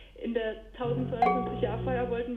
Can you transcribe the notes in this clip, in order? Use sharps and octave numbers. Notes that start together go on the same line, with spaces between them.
F#2 C#3
B1 F#3 G#4 F#5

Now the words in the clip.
in der 1250-Jahr-Feier wollten